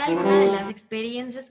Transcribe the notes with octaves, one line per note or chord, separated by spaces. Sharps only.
E3
F3
G3